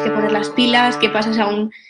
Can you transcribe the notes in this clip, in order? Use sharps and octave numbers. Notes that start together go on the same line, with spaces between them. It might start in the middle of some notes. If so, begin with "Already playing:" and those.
Already playing: D3 D4
D3 D4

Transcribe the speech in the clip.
que poner las pilas, ¿qué pasas a un...?